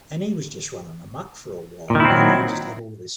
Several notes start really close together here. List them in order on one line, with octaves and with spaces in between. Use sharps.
A#2 D#3 E4 C4 F#3